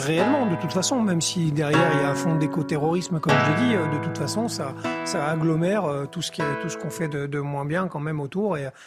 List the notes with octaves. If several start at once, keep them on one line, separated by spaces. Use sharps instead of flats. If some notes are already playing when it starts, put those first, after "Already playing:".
A2 G#3 B3
C#3 F#3 C#4
A2 E3 G#3 B3 E4
E3 B3 E4
A3 E4 B4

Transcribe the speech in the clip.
Réellement, de toute façon, même si derrière il y a un fond d'éco-terrorisme, comme je l'ai dit, de toute façon, ça, ça agglomère tout ce qui, tout ce qu'on fait de, de, moins bien quand même autour, et,